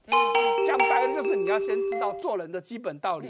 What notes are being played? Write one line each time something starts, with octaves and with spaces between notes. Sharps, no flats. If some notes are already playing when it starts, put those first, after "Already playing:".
A#4 G#5 C6
A#4 G5 A#5
G4
A#4 G5 A#5
G4
G4
G4
G4
F5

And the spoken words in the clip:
嗯嗯，讲白了就是你要先知道做人的基本道理。